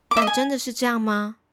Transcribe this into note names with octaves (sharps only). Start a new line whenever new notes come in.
D6
E5
D#5
G#5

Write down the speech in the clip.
但真的是这样吗？